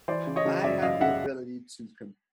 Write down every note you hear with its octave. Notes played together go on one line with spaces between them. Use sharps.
E3 C5 D5
C#3
C#5 D#5
C#3
F#2 D5 E5
F#2 D#5 F5
C#3 E5 F#5